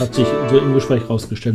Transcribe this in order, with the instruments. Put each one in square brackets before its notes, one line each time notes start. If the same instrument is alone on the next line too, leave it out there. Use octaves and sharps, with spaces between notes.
[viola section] A3 E4 F#4 A4 D5 E5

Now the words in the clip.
Hat sich so im Gespräch rausgestellt.